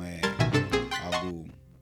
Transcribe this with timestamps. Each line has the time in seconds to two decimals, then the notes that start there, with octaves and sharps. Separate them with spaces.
0.23 G3 A#4 A5 C6 G#6 A6
0.39 A1 B2 D#3 E5 G#5 A#6
0.52 G2 C3 D4 A4 A5 E7
0.71 A#1 C4 G#4
0.91 G5 C6 F#6 A6 B6
1.12 D#5 F#5 A5 C6 C#6